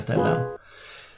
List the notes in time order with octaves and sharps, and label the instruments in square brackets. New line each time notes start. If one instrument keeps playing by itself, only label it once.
[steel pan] F4 G#4 B4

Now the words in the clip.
ställen.